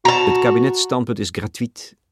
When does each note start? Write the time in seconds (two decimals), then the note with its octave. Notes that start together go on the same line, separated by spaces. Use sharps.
0.05 F#4 A5 A#5